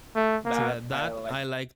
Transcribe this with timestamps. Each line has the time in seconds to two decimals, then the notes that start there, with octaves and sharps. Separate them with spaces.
0.15 A3
0.45 A#3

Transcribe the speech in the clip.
That, that I, like.